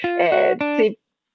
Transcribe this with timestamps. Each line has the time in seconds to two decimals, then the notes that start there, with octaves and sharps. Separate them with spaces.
0.04 F4
0.32 F#4
0.61 D4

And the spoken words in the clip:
euh, tu sais,